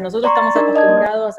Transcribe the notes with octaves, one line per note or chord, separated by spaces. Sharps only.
D5 A#5 C6 C#6
A6
D4 D#4 A#4 D5
D5 D#5 A5 G#6
A#3